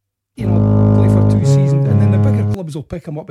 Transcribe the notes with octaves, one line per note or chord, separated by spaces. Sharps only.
G#1
C#3
G#2